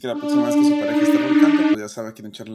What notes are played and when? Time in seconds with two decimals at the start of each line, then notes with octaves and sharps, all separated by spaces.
0.12 D4
0.84 D#4